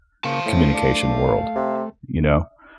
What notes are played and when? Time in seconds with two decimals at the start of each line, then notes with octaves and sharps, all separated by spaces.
0.24 C#3 A#3 F5 A5 C#6
0.46 A2 A3
0.74 D4
1.55 C3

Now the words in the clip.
communication world, you know?